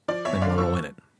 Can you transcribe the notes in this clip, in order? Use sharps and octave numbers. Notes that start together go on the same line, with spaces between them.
F3 D5
E2 C#5 E5
D3 D5 F5
D6
F3 C#6 E6